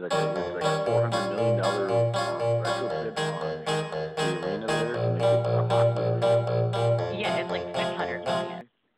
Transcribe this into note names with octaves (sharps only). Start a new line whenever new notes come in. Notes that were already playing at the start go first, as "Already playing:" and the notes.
D#3 G3 C#4
F2
D#3 G3 C#4
A#2
G3 C#4 F4
A#2
G3 C#4 F4
A#2
G3 C#4 F4
A#2
G3 C#4 F4
D#2
D#3 G#3 D#4 G#4
D#2
D#3 G#3 D#4 G#4
D#2
D#3 G#3 D#4 G#4
D#2
D#3 G#3 D#4 G#4
A#1
A#2 G3
A#1
A#2 G3
A#1
A#2 G3
A#1
A#2 G3
F2
C3 F3 G#3
F2
C3 F3 G#3
F2
C3 F3 G#3